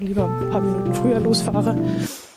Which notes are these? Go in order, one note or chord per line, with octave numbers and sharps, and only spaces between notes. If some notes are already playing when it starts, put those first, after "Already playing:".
B2 A4
G4
G3
G4
C3 F4
F3 A3
B2 D4
E4
G3